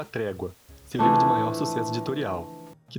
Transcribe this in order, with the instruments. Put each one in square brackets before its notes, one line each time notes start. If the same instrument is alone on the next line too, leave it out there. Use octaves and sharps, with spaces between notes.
[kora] E3 F3 A3 D4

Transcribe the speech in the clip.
A Trégua, seu livro de maior sucesso editorial, que